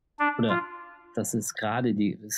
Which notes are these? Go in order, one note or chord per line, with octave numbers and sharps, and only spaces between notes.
D4
F4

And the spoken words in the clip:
oder das ist gerade die,